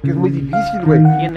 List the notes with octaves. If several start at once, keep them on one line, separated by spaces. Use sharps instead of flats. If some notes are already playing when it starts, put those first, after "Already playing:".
C#3
F5
D#3
F#5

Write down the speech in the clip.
que es muy difícil, güey. ¿Quién,